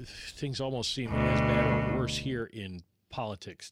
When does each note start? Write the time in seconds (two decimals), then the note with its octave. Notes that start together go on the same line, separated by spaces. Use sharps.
1.08 D2 B2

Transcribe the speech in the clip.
things almost seem as bad or worse here in politics.